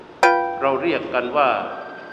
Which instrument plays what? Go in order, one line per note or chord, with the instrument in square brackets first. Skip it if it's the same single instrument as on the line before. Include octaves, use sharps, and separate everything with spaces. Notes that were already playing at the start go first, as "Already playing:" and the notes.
[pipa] F4 B4 G5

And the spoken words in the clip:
เราเรียกกันว่า